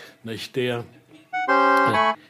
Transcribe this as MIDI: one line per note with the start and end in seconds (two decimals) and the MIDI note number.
1.33 1.44 78
1.48 1.89 61
1.48 1.89 67
1.48 1.89 72
1.48 1.89 84
1.93 2.10 57
1.93 2.10 80
1.93 2.10 83
1.93 2.10 85